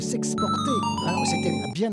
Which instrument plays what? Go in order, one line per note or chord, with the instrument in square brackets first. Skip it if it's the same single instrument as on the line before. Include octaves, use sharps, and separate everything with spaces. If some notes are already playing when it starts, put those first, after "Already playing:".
Already playing: [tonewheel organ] D3 F#3 A3
[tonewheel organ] G2 D3 F3 A3 [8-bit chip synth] E6
[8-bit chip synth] E6
D#6
D6
A#5
[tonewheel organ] G2 D3 F#3 A3 C4 [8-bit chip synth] B5
[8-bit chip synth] A5
G#5
G5
[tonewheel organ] G#3